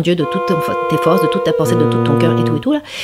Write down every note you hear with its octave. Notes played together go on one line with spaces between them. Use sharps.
F4 B4
A#4
A#2 B3